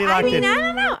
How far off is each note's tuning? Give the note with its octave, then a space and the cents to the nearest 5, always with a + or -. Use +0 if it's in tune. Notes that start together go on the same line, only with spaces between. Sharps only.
B3 +0 B4 +40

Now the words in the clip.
already I locked mean, in. I know.